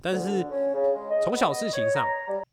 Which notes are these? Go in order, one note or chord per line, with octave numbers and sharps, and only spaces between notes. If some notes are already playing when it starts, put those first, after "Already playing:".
D2
D3
C#4
C#3
G#3
D#5
B3
D#5
C#5
A#5
G3